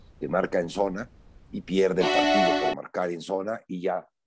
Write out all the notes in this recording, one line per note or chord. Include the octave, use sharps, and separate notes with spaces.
D4 F#4 E5